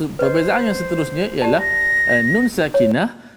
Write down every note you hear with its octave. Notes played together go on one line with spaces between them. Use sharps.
B4 C5 D#5
G4 D5 A5
A#6
C#5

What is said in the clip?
perbezaan yang seterusnya ialah uh, nun sakinah,